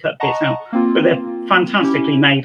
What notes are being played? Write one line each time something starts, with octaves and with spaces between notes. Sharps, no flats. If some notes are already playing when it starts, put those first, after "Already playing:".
D#5 F#5 A5 A#5 C#6
A#3 C4 F4
C#4 E4 G4